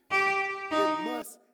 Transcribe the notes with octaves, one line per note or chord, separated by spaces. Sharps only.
G4
D#4